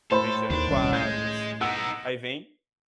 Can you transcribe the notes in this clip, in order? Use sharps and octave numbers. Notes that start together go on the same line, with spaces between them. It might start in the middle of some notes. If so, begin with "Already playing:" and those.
A2 A4 C5 B5
D#2 D#3 D4
D#1 C2 C#4
A2 G#3 G6
B3 D#4 F#5 E6 D7